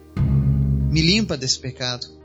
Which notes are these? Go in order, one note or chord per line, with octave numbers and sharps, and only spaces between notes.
C#2 C3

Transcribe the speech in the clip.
Me limpa desse pecado